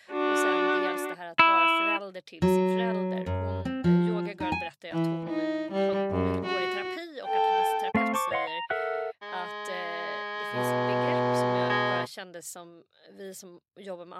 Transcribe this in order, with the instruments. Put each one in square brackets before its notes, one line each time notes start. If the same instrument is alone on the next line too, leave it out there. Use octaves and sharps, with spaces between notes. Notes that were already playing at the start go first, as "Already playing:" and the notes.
[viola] D4 F#4
[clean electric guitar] E4
[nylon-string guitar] F#3
F#2
C4
F3
D#4
G#5
[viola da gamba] E3
D#4
G3
F#2
F#4
[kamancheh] A4 G5
[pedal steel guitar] A3 C4 F5 C#6
C5 A5 C#6 D6
C#5 D#5 F5 F#5 C6
A#5
A4 A#4 E5 F#5 F#6
[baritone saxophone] G#3
[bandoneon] B2
[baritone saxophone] G#3